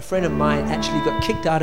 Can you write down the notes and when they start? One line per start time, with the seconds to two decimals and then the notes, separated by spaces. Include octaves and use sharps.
0.13 D2 A3 G4
0.72 E4